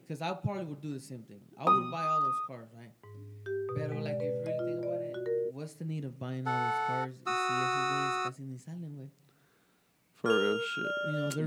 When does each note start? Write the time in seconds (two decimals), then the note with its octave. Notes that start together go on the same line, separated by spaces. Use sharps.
1.67 D#6
3.04 G#2
3.46 G4
3.69 B2
3.92 G#3
4.06 D5
4.20 B4
4.47 D#5
4.59 F4
4.83 D5
5.14 F#4
5.26 A#4
6.46 A4 F#5
7.26 F#4 D#6 E6
10.26 A#4 F6 F7
10.84 D5
11.13 D5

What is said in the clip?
because I probably would do the same thing. I would mm-hmm. buy all those cars, right? Pero like, if you really think about it, what's the need of buying all those cars? Y si esos güeyes casi ni salen, güey. For real shit. You know, they're